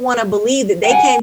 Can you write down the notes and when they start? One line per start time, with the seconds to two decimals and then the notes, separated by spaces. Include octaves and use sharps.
0.84 G5
0.91 F#5 G#5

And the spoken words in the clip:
want to believe that they came